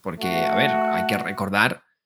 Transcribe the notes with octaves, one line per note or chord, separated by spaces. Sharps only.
A3 F#4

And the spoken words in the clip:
Porque, a ver, hay que recordar